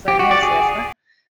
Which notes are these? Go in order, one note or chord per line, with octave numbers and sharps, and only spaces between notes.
G4
F#4
D5
G#4